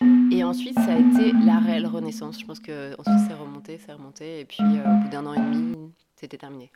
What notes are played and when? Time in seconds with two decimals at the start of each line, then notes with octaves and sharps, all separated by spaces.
0.01 B3
0.77 A#3
0.96 B3
1.16 A#3
1.35 A3
3.07 G#3
4.59 G#3
4.85 G#3
5.37 A#3